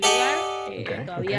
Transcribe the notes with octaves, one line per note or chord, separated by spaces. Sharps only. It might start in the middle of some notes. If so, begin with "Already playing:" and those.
G4 A4 D5 D#5 F#5 G#5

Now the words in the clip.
lugar. todavía